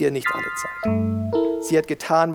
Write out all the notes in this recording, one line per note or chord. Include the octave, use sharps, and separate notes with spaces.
C6 D#6 F6 A6 B6 C7
G2 A3 E5
E4 A4 A#4